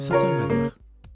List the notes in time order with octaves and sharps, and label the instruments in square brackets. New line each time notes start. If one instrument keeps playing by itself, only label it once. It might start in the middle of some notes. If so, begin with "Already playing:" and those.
Already playing: [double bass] C#3
[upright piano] F4 A#4 C#5
A#3